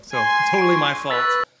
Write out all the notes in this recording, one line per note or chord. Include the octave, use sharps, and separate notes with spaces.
G#5 C6
C#6 D7
B4 E6 A6 B6